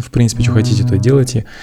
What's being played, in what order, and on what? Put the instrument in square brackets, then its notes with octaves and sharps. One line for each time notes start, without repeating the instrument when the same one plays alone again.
[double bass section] B2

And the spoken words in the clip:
В принципе, что хотите, то делайте.